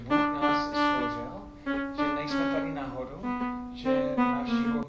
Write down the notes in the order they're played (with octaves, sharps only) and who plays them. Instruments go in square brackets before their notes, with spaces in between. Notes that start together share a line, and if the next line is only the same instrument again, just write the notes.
[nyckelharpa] D4
D4
D4
C#4
D4
C#4
B3
C4
B3
A#3